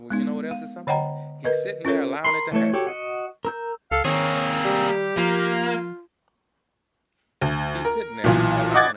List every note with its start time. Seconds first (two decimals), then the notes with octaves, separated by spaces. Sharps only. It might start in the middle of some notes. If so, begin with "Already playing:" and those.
0.10 G#3 B3 D#4
0.51 F5
0.87 D3 C#5 D#5 F#5 G5 A#5
1.44 A#4 B4 D#5
1.85 C#4 F4 A4 A#4 C#5
2.24 A#4 B5 C6
2.51 E3 A3 A4 C#5
2.73 F#4 G4 A4 C#5
2.87 F#4 D#5 F#5
3.45 A#4 E6 G6
3.91 C#2 A4 F5
4.05 D#3 A#3 C4 G#4 C#5
4.65 G3
4.89 G4
5.17 F3 A#3 F4
7.41 D2
7.85 A#4
8.24 B1 A#2 E3
8.74 D#5 F#5 D6 F#6 G#6 A6